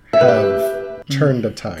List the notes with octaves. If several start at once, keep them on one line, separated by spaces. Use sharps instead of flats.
E5
B4
G4